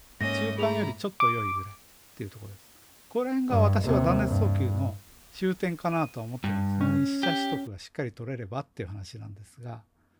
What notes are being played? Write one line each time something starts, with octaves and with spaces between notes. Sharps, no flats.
G#2 A3 A#3 C#4 D#5 A#6
E4 G#4 A#5 F7
D6
G2
D#2 C3
G2
D#7
G2
C#4
G4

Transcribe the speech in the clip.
中間よりちょっと良いぐらいっていうところです。この辺が私は断熱訴求の終点かなとは思ってるんです。日射取得がしっかり取れればっていう話なんですが。